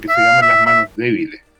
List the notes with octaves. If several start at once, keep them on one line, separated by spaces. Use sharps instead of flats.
E5
F5
E5
E5